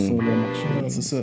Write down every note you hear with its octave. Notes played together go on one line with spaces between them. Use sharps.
B2 F3 A#3 D4 G4 B4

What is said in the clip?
sur le marché. Non, c'est ça.